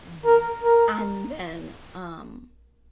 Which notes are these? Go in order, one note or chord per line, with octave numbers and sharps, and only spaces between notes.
A#4
A#4